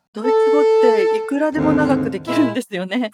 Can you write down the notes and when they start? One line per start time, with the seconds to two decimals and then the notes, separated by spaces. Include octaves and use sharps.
0.25 A4
1.55 D#2 G#2 D3 C4
2.28 A#2 G#3 E4